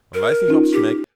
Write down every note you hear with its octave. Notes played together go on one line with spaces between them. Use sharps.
A#4
C#4 D#4 F4
G4